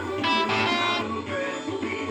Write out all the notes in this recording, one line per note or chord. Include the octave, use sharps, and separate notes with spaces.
E4
A2
F4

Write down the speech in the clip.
Chachado no pé,